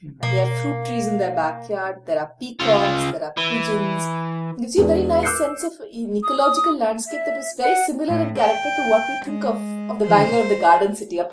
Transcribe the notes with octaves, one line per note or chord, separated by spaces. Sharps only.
B2 A#3
C#3 F4
E3
E2 G#3 D4
D6 E6 F#6 G6 C7 C#7
D#6
E5
F#5
A2
G5
G#3
C5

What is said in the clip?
and they have fruit trees in their backyard. There are peacocks, there are pigeons. It gives you a very nice sense of an ecological landscape that was very similar in character to what we think of of the Bangalore of the Garden City up